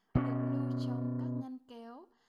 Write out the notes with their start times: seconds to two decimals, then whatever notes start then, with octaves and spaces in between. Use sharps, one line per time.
0.15 B2 C4 C#4